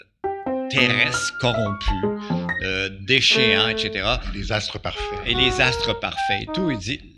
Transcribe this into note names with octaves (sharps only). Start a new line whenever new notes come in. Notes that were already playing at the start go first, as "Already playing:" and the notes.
G4
C4
B2
F6
E5
C#6
A5
G#3
F2
A#6
A3
G#4
F#4
A#4
G5
D#4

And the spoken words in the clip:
terrestre corrompu, déchéant, etc. Les astres parfaits. Et les astres parfaits et tout. Il dit,